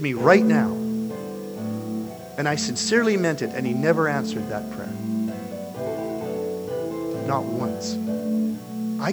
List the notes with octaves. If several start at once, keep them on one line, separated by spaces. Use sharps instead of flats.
F#2 F#3 A3 G4 B4
E2 B2 A3
E2 D3 G3 B3 D4 A4 C5
A2 F#3 B3 D4
E2 C3 F#3 E5
F#5
C5 E5
G2 F#3 A3
C3 E3 B3 C5 E5
G2 D3 A3 C4 D5 F#5
E5 G5
F#2 D3 F#3 A3 D4
D2 D3 G3 B3 C5 E5
A2 G3 C4
G2 F#3 B3 C5 E5
B4 D5
D2 C3 E3 G4 B4
F#4 A4
E4 G4
F#4
F#2 F#3 B3 D4 F#4 A4
E2 C3 E3 G4 B4
A4 C5
A2 E3 G3 C4
G2 F#3 A3 B4 D5
F#2 D3 A3 D4 B4 D5
B2 F#3 A3